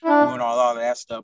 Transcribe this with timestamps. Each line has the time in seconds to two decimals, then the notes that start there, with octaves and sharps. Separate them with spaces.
0.04 E4
0.08 D4